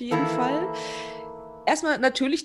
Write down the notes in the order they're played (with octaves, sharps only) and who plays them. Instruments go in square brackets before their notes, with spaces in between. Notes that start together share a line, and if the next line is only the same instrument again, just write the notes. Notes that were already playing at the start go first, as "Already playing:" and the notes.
[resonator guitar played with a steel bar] D#3 E3 A#3 E4 A4